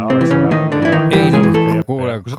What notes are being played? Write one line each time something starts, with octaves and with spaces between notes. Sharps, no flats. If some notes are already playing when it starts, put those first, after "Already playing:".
Already playing: A2
C3 C4
E3
C#3 C#4
A2 D#3 D#4
D3 D4
E3 E4
D#3 D#4
E3 G3 G4
G#3 G#4
E3
A3 A4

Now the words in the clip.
Alexela äpp ja, ja ei, no, kuule,